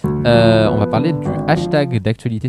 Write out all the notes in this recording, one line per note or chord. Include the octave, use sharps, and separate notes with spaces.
D2
F3
B3
D3
G#1
F3